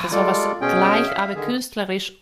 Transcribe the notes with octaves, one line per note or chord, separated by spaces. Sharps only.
G3 G#3 F4 A4 D5
B2 C#4 G#4 G5
E5 F5
D3 D#3 G#4